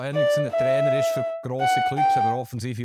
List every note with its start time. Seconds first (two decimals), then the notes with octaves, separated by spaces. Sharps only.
0.14 D5
0.51 E5
1.61 F#5
1.98 G5